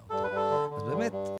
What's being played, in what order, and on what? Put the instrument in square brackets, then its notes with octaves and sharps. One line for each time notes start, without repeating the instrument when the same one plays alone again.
[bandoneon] G2 A4
B4
G2
A4
D3
D3
G2
G2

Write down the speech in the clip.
אותם. אז באמת